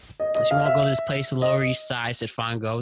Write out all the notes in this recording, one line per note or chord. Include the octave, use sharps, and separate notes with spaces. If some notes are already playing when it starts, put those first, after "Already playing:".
D#5
D#5
F5
E5
D#5